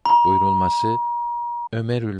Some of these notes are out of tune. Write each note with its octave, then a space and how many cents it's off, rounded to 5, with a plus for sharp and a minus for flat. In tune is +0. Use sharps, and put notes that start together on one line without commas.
A#5 +35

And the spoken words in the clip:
buyurulması Ömerül